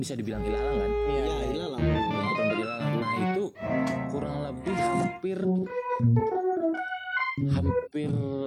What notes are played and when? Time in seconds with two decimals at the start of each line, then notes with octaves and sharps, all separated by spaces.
0.34 A1 G#4
1.78 D#2
1.95 A5
2.10 D4
2.23 C6
2.35 D#5
2.50 F4
2.63 E6
2.80 D3
3.02 C6
3.16 F#3
3.59 D#2 C3 D#3 F#3 A3 E5
4.10 D2
4.62 A#3 F4
5.41 F#3
5.66 B4
5.99 A#2
6.16 A4
6.31 F#4
6.57 E4
6.74 F#5
7.17 C6
7.37 C#3
7.52 F2
7.66 B4